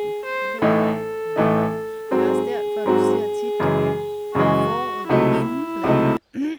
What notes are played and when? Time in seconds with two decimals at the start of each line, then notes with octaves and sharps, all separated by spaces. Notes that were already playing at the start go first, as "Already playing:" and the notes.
Already playing: G#4
0.25 C5
0.62 A1 A2 E3 A3 D#4 A4
1.36 A1 A2 E3 A3 D#4
2.11 G#2 F#3 C4 F#4 G#4
2.86 G#2 F#3 C4 F#4
3.60 F#2 C#3 E3 G#3
4.35 F#2 C#3 E3 G#3 F#4
5.09 C#2 C3 F#3 A3 D#4 E4
5.83 C#2 C3 F#3 A3 D#4